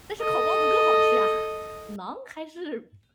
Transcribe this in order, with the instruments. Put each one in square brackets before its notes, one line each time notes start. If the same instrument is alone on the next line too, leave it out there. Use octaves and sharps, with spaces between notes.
[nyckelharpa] A4 D#5